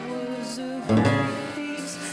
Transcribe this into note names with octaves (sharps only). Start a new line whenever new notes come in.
A2
F#2
C#3